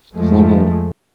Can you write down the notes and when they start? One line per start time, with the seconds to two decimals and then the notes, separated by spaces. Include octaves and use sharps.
0.15 F2 F3 G#3 A3